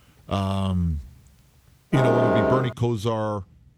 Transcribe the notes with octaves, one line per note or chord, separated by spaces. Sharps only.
F#2 C3 D#3 G#3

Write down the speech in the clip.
Um, you know, whether it be Bernie Kosar